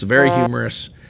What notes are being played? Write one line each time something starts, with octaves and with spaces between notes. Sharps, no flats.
F3